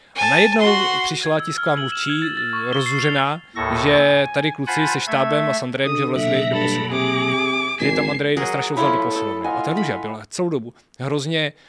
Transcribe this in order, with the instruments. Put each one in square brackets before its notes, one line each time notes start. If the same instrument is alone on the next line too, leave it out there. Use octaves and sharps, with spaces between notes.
[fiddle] G#5 A5
F#4 C6
[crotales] G#6
E6
F6
F#7
E7
G#6
A6
A6
C#6
G7
C7
F7
[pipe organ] D#2 A2 A4 C#6 A#6
G#5
F4 C5 F#5 G#5 A5 B5
A3 E5 G#6
[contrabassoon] D3 [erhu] D#6
[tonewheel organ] B2 F#3 A#3 [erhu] E5
[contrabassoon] G2 [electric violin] A4 [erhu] B5
[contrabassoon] C3 [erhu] G#4 [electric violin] D6
[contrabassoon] G#1 [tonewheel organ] E3 G#5 [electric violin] C7
[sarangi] F#3 [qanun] G#4 A#4 F#5
[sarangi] F3 [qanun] A3 E4 C#5 [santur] B5
[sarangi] A4 [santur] D#6 E6
[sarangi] F4 [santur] D#5 F#5 G#5
[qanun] B5